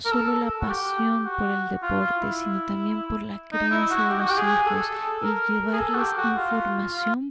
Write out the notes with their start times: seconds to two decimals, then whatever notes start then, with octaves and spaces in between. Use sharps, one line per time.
0.05 A#4
0.12 A4
0.61 F#4
0.69 G4
1.25 F#4
1.83 F4
2.01 F4
2.20 E4
3.53 D#4
3.71 E4
3.91 F#4
4.09 G4
4.20 F#4
4.29 G4
4.38 G#4
4.66 A4
5.23 A#4
5.72 G#4
5.80 A4
5.94 F#4
5.98 G4
6.18 F#4
6.37 F4
6.93 F4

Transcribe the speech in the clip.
solo la pasión por el deporte, sino también por la crianza de los hijos, el llevarles información